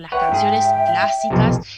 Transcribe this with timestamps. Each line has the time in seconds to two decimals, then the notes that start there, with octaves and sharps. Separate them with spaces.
0.12 B4 C#5 E5 F#5 G5
0.32 G#2 G#4
1.30 B1 F2 C3